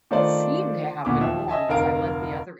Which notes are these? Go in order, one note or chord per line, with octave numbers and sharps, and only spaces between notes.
D#3 A3 D4 F4 C5 D5
D2 A#2 B3 D6
D#2 F3 E5
D#5 E5 G#5 A5
F1 D2 A#4 F5 D7